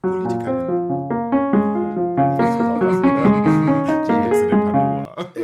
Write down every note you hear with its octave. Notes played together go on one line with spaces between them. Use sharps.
F#3
A#2
C4
F3
C#3
A#3
C#4
G#3
F4
F3
C#3
A#3
A#3
F#3
C#4
G#3
D#3
C#4
D#4
A#3
G#4
G#3
C#3